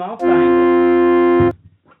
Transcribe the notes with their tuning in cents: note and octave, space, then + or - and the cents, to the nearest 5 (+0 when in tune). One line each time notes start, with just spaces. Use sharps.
C4 +0 F4 +0